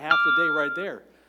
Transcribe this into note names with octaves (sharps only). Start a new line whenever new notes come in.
D6 F6